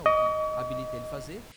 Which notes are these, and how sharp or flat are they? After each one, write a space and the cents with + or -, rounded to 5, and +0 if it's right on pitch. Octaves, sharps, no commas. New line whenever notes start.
D#5 +0 C#6 +45